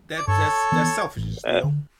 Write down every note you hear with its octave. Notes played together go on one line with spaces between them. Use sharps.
D5
G2 A4 C#5
E3 B3
A1
D3